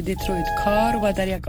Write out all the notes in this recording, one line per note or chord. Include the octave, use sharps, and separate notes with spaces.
F#2 C#3 E5 G#5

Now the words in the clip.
دیترویت کار و در یک